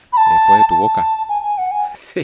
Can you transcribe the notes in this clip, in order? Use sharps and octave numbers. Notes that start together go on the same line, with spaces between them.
B5
A5
A5
G#5
G#5
F#5
G#5